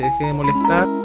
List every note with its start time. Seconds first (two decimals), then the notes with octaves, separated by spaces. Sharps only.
0.03 E4 G#5
0.24 A#5
0.33 C#5
0.44 B5
0.64 E4 A#5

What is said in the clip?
deje de molestar.